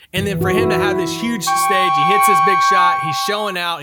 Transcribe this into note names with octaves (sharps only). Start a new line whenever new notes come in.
E3
F#4
E4
G5 C#6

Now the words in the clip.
And then for him to have this huge stage, he hits this big shot. He's showing out.